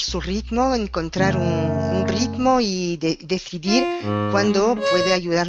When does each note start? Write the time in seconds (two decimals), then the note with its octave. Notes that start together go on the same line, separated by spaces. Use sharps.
0.08 B1
1.18 F#2 C#3 E3 A3
3.68 F4
4.05 G#2
4.47 G#3
4.80 C#5